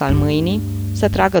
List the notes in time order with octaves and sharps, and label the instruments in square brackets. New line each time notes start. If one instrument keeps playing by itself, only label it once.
[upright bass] D2 G2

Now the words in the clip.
al mâinii, să tragă